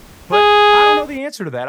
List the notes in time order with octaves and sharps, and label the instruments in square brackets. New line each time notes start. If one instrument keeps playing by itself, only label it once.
[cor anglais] G#4